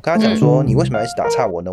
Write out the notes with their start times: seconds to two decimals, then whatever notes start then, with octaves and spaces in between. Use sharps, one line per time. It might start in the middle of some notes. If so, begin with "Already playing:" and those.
0.15 A3
0.42 D3
0.67 C2
0.94 F5
1.25 A#4